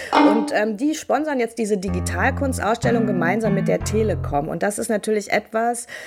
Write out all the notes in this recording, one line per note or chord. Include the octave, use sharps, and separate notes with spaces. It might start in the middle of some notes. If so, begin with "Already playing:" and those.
D4 D#4 G#4
F2
C#3 G3 B3
E3 A3
F1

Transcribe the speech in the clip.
Und ähm, die sponsern jetzt diese Digitalkunstausstellung gemeinsam mit der Telekom. Und das ist natürlich etwas,